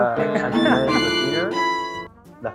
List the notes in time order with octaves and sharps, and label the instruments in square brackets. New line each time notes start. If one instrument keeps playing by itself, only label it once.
[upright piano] D3 G#3 E5 [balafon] A#4
[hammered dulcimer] B2 A4 D5 [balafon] A#3 B3 E4 [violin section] A6
[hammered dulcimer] E3 F3 [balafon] D#4 C6 [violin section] D6 F#6 C7
[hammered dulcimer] C#4 E4 C#5 [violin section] B5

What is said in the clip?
A, a en resina, las